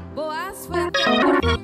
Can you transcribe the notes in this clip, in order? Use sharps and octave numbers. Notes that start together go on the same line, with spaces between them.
F4
C#5 D#6 G#6 A#6
A3 B3 D#5 D#6
C#4 D4 F4 F#4
E2 A#4 C#6